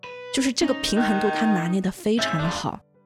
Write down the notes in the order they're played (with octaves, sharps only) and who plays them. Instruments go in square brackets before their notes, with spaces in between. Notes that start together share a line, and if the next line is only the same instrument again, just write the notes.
[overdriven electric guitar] B4
[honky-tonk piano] C#4 [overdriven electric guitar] D#4
[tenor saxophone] D#3 [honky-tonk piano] F#6
[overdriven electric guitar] G#3 C#4 [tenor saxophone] E5 [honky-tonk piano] G6 A6 B6
[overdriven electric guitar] G#3 F4 [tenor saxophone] D4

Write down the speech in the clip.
就是这个平衡度，他拿捏的非常的好。